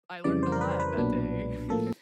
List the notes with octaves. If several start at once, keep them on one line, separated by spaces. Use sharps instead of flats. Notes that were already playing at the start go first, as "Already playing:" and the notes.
F2 C#3 E3 G3 D5
C5
A#4
B4
C5
B4
B1 A#2 F#3 B3 D4
A2 F3 A#3 A4